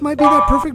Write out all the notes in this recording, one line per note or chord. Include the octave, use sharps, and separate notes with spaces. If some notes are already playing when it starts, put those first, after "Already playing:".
D5 G#5 B5 D6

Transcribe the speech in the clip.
might be that perfect